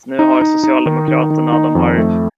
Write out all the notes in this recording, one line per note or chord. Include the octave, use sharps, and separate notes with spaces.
D#4
D#4
D#4
D#3
D#3
D#3
D#4
F2
A3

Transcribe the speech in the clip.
Nu har Socialdemokraterna, de har eh,